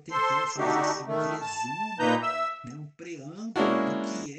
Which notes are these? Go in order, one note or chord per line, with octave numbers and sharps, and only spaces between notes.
A4 C5 C6
D3 A3 D4 D#4 F#4 G4
D#3 A3
A5
A#2 A#3 D#4 B4 A#5 G6
E5 E6
G#3 A#3 C#4 D4 E4 F#4